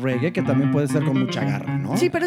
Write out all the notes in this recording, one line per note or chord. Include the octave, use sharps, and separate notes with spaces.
A#2
C3
A#2
C3
C3
C3
D#3
G3
F3
C#3
C#3
C3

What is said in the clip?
reggae que también puede ser con mucha garra, ¿no? Sí, pero